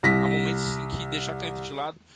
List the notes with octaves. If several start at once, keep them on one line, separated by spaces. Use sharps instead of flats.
C2 A#6 B6